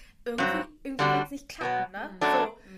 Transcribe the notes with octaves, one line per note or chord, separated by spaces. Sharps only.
G2 F#3 C4
D3 G3 D4 F#4
B2 F#3 B3
F#2 F#3 A3 D4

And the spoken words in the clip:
irgendwie, irgendwie wird es nicht klappen, ne? Mm. So,